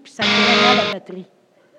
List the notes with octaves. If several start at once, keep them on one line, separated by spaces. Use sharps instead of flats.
G#3 A#3